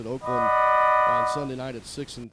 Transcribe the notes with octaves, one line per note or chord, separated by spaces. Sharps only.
D5 D#5 F#5 B5